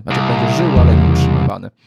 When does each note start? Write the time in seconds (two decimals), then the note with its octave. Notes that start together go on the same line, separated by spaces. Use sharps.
0.11 C2
0.76 E2 C#3